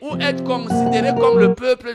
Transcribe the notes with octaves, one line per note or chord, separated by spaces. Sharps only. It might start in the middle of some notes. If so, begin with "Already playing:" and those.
C3 F3 C4
C3 F3 A#3 F#5
F#5
F#5
A#4
A#2 F#3 A#3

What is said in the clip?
ou êtes considérés comme le peuple